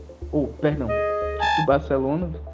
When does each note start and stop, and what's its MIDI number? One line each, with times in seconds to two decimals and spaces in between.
0.87 1.44 68
0.87 1.44 75
1.41 1.60 80
1.41 1.60 81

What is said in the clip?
ou, perdão, do Barcelona,